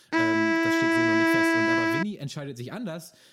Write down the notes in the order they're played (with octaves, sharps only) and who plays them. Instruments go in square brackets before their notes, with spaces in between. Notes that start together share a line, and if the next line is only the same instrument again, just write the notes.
[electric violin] E4